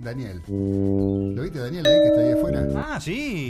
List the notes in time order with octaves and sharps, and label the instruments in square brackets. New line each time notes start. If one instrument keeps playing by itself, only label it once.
[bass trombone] G2
[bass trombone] D#4 [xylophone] D5
[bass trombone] C#2